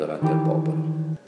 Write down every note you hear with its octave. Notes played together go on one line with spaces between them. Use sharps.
D#3 E3 G4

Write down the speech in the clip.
davanti al popolo.